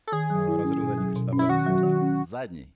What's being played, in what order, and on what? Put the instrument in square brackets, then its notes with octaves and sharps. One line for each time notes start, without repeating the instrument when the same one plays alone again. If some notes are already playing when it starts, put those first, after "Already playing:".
[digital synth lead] A4
[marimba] D#3 [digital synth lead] G#4
[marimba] F#3
E4
C#4
B2
F#3
B2
C#4
[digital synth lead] E4
[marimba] D#3 [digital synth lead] F#4
[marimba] F#3
D#3
C#4